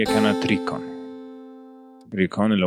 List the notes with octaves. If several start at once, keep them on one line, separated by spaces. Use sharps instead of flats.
C4 A4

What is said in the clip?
هي كانت ريكون. ريكون اللي